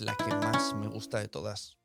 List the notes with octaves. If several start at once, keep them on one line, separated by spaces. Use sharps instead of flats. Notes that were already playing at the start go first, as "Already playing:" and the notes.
B4
E4
D4
E4
C#4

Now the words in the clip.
la que más me gusta de todas.